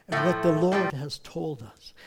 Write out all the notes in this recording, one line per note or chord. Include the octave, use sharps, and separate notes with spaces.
A2 F3 A3
A2 F3 G3